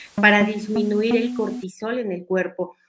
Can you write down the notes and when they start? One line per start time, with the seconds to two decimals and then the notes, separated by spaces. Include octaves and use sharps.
0.18 G#3
0.41 A3
0.76 A#3
1.11 B3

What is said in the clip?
para disminuir el cortisol en el cuerpo.